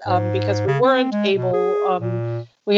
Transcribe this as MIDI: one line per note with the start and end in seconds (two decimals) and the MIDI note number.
0.07 0.65 44
0.67 0.78 49
0.83 1.07 60
1.12 1.27 56
1.35 1.53 47
1.53 1.95 68
2.00 2.39 46